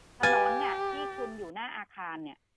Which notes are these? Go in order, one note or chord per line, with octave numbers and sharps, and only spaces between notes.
G4 B4 F5 G#5 A6